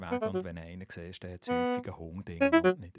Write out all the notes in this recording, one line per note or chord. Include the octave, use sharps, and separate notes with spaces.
B3
A3
F#3
B3
C#4
E4
F#3